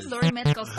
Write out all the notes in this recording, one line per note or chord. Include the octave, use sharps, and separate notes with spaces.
E3
D3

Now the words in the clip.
es Lori Metcalf? Ajá.